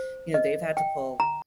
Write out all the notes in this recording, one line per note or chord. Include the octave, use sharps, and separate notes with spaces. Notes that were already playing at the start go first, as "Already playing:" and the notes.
Already playing: C5
D#5
G5
A#5